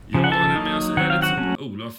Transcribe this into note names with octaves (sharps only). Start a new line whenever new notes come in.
C#3 F3
F#5
A4 A5
F#3 A#3 D#4
D#3 F#3 C4 F#5
F5
F#4 F#5
F#3 A3 C#4